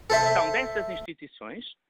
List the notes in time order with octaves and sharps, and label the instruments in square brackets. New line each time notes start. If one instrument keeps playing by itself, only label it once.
[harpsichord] A4 C5 E5